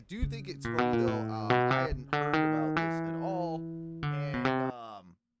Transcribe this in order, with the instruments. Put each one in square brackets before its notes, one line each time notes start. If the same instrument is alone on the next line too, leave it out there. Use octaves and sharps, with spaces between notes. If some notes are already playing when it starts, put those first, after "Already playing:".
[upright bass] C#3
A#2
B2
A#2
A2
B2
C3
C#3
D3
D#3
E3
D3
B2
C3